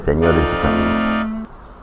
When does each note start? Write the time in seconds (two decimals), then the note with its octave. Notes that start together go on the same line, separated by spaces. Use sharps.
0.21 F2 D#4 F4 D5
0.61 A3